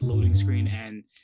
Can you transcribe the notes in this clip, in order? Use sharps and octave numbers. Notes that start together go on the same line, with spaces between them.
B2
G#2
F#2
G2